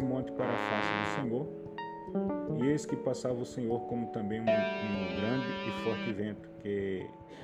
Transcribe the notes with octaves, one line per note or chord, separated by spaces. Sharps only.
G#2
A#5
G3
D4
D#3
A4
A#4
G3 E5